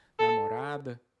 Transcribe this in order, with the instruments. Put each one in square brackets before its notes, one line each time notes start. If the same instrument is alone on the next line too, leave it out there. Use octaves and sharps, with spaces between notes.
[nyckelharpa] A4